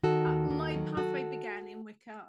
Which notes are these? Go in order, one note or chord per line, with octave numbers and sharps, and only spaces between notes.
D#3 F#4 A4
D#2
D#3
F#3
D#3 F#4 A4